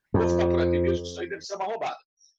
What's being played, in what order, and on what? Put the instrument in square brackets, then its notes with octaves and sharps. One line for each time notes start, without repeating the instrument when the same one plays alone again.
[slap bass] F2